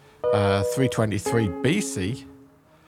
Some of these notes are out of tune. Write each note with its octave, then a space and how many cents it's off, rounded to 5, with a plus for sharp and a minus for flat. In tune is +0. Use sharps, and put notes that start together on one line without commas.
B4 -20 D#5 -35
C#4 -35 G#4 +20